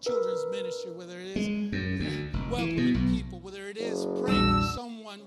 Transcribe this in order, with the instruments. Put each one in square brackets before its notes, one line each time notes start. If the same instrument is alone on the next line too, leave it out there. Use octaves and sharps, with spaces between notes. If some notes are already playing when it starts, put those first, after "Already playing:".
[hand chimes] A#4 B4
[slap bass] G#3
F#2
D2
F1
E3
B2
B1
[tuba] F#1
[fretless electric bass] A#1 E2 G3 [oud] D4 F#4 [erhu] E6